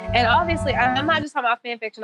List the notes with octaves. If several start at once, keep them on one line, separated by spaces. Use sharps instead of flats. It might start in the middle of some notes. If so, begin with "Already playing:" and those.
Already playing: F#3 A3
G2
F#2
G2
A#2
A2